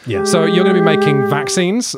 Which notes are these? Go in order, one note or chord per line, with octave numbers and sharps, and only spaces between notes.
G#3 G4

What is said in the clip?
Yeah. So you're going to be making vaccines.